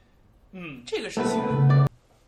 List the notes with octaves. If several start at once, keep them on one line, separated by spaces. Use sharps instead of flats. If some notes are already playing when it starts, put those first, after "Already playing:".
A3 B3 B4
C#3
D5